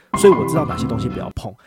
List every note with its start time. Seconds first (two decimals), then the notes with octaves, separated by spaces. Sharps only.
0.13 C2 C6
0.23 B5
0.32 C6
0.35 C3 E3 G3
0.56 E1 D6
0.71 E6
0.77 D2 C3
0.98 B1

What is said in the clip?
所以我知道哪些东西不要碰。